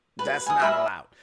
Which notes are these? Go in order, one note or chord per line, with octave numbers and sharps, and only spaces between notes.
B4
G#5 D#6
A#4 E5 B5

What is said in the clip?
That's not allowed.